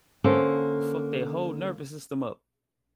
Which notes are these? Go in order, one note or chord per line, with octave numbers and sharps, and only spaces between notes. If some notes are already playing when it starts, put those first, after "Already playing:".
D3 A#3 C#4 A4 C5